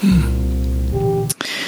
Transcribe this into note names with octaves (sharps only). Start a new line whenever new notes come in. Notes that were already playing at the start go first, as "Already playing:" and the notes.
C2 A#2
A#2 D3 E3 G4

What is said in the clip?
Mm.